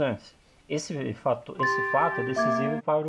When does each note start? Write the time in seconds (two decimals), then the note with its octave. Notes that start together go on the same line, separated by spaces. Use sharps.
1.59 G4 C6 A6
2.36 A#3 E5 D6 G#6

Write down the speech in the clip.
antes. Esse fato, esse fato é decisivo para